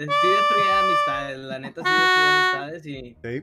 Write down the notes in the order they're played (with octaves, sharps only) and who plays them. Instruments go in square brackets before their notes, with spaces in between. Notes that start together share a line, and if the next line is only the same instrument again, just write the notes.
[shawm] D5
F#4